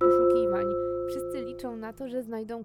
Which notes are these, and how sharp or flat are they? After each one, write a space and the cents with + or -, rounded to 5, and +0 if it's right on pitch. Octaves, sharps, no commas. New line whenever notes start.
F4 +20 C5 +0 E6 +0